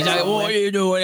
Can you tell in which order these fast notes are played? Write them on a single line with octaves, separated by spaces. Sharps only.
D#5 F#4 F4